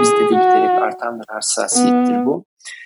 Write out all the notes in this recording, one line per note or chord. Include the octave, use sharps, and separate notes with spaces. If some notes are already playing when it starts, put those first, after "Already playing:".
Already playing: G#4
F#4
B3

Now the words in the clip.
Bizde de giderek artan bir hassasiyettir bu.